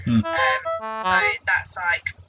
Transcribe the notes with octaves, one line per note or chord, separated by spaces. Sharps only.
E4
C5
E5
A3
F#3
G#4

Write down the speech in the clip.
Hmm. Um, so that's like